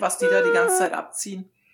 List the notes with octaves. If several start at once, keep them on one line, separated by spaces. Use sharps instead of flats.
B4
A#4
F#4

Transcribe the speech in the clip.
was die da die ganze Zeit abziehen.